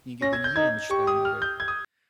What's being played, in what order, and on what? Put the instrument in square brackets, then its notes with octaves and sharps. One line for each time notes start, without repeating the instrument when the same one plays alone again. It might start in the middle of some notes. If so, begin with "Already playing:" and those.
[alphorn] C#4 [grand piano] A#6
[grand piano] G#6
G6
[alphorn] D#4 [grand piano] G#6
[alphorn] G4 [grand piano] C#6
[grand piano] D#6
F6
G6
G#6
D#6